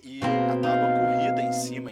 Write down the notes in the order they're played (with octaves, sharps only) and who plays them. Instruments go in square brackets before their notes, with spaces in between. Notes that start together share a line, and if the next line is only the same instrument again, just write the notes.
[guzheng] B2 A#3 C4 [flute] F5
[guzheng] D#4 [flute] F5